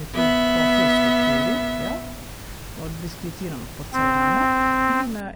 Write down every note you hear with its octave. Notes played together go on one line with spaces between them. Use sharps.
B3 E5
C4